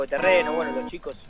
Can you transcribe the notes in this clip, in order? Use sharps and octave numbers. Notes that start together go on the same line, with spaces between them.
B3 D#4 A#4 C#5